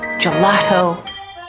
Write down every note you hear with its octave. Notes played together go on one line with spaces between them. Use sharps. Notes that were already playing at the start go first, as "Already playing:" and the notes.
Already playing: A#3 D#4 G#4
D#3 G#3 D#4 A#4 C#5 D#5